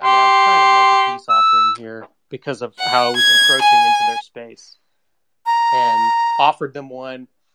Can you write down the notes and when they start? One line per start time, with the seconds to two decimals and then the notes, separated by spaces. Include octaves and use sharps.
0.04 G4 C6
1.29 E6
2.80 F#5
3.15 G#6
3.60 G#5
5.46 A#5